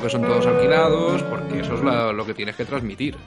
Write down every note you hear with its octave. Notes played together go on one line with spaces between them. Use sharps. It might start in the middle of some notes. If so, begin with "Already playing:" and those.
Already playing: C#4
G#3
F#3 B3
F3
D3
F3
D3
C#4
G#3
A3
B3
C#4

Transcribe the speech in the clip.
que son todos alquilados, porque eso es la- lo que tienes que transmitir.